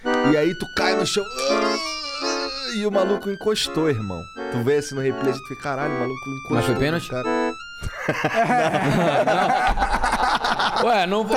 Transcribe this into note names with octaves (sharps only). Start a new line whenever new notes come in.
B3 D#4 G4 F#6
F6
F#6
A3 D4 F#4 A4 E6
F6
E6
D6
A3 C#4 F4 G#4 D6
C6
C#6
D6
D6
E6
C#4 F4 A4 D#6
E6
F6
A3 C4 F4 F#6
F#6
G6
F#6
F#6
C#4 F4 G#4 E6
D#6
E6
A#3 C#4 F#4 A4 G6
G6
F#6
G6
F#6
A3 C#4 F#4 F#6
F6
E6
D#6
D6
B3 E4 G4 C#6
D6
C4 F4 A4 D#6
F6
E6
D#6
D#6
B3 E4 A4 E6
F6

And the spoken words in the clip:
e aí tu cai no chão. E o maluco encostou, irmão. Tu vê assim no replay, tu fica, caralho, o maluco encostou. Mas foi pênalti? Cara. Ué, não vou.